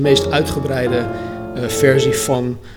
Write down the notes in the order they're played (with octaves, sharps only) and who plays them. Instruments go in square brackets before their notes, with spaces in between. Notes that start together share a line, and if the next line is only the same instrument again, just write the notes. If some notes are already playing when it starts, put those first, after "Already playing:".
[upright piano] F#1 F2 D#3 C#4
A#1 A2 A3 F4
A#1 A2 A3 A4
A4